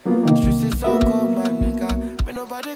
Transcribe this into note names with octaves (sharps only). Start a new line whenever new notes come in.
F#3 A#3 B3 F4
C3 D#3 A#3
A#3 B3 F#4 A#4 E5